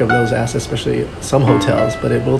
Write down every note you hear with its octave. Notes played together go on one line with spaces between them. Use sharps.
F#5
G2
E5